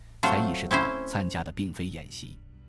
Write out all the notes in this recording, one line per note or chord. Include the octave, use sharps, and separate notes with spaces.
F#3 A3 C4 F4 C5
C4 C#4 E4 C5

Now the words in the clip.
才意识到参加的并非演习。